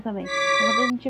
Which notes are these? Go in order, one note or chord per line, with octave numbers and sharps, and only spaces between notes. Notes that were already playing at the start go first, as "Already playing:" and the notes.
C#5 D6 B6